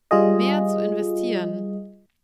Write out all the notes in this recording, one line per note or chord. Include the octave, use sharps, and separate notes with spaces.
G3 F4 G#4 D#5